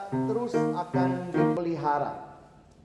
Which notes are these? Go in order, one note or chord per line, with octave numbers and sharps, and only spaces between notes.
C3
D#3 A#3
C3
D#3 A#3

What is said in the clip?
terus akan dipelihara.